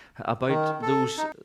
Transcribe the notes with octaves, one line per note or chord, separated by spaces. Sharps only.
D#3
A4
D#4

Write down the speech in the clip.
about those